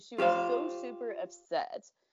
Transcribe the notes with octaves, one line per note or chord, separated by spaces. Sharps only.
F4 G4 C5 F5